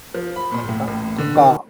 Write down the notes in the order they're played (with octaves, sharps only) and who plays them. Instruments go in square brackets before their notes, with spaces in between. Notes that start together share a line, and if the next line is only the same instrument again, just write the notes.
[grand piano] F3
B5
A#2
A2
A1
D3
D#3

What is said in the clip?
อ่าก็ก็